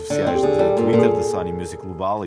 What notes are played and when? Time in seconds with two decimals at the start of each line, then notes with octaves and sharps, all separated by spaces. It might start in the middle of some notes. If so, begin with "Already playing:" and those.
Already playing: A4
0.10 D3
0.27 C4
0.35 G4
0.43 D3 G#4
0.59 G3 A4
0.76 A#2 A#4
0.87 A4
0.93 A#2
0.98 G#4